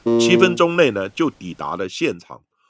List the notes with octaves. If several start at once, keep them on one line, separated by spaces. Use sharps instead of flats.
A#2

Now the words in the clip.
七分钟内呢，就抵达了现场。